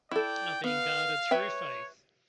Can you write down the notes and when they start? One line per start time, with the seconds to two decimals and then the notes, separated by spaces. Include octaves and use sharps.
0.11 E4 A4 D5 G5
0.64 B3 F5
1.31 B4 C#5 E5 G5